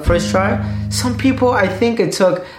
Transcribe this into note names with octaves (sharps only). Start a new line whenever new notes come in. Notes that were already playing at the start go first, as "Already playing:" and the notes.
D#2 G#2